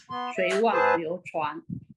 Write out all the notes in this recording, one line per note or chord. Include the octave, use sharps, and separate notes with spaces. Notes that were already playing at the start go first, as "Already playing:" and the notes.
B3 C6
E5
G#2 C4 G#4 B4 C5 A5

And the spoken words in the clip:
随望流传。